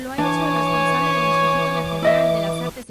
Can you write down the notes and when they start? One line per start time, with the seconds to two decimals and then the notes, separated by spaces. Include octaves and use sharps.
0.18 E3 D4 C#5 G#5 D6
2.02 E4 D#5 E5